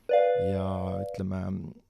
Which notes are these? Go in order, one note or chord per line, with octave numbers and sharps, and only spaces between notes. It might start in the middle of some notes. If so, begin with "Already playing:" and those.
B4 D5 F5